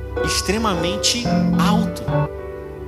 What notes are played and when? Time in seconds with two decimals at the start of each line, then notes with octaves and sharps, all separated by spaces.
0.16 G#3 F#4 B4
0.72 B3 A4 C5
1.25 F3 A3 D4 C5 F5
1.53 B3
2.08 D3 F#3 D4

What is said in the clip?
extremamente alto.